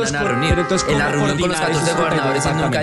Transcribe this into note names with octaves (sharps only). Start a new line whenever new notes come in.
C4 G4 G#4
G#4
G#4
A#4
A#3 D4 G4
D#5
F5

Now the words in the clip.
los a reunir. pero entonces, en la ¿cómo reunión con los coordinar 14 esos 32 gobernadores él nunca